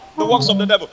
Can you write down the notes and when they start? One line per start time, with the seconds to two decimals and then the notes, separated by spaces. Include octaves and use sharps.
0.18 D#4
0.25 D3
0.31 C4
0.38 C#3
0.45 G3